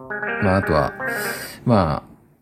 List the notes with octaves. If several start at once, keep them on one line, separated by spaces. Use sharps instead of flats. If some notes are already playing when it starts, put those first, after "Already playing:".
Already playing: C3
G#3
G#3
G3 A#3
G#3
G3
G3 G#3
C3 C4
A#3
G#3
G3 A#3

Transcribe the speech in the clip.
まああとは、まあ、